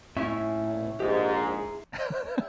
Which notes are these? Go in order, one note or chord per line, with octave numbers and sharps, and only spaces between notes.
A2 C#4 E4 E5
A#1 G#2 G4
G#4 A#5